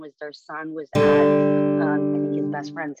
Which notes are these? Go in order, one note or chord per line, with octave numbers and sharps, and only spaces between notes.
D3 G3